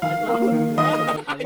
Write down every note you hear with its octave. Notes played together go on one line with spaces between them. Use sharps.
D#3 F5
A#3
D#3
D#3 D#5